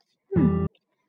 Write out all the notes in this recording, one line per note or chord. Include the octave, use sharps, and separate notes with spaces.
F2 E3 G3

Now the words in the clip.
嗯，